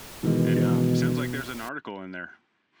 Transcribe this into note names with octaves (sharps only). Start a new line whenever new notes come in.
B2 D#3 E3 G#3